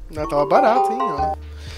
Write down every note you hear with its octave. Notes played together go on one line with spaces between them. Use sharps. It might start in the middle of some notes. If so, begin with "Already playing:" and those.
E4 C#6
G4 B5
F#4 C5 G5 A5 D6
G4 G#4 G5 A5 B5 D#6
G#4 F5 A#5 C6
C#4 D#5